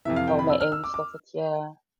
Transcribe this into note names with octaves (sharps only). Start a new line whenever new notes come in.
F2 C3 E3 E5
F5
G5
B5
E6
F6
E6
D6
D6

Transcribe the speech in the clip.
wel mee eens. Dat het je